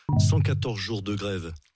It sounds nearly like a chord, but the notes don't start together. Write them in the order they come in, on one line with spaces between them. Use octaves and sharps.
D3 A#2 G2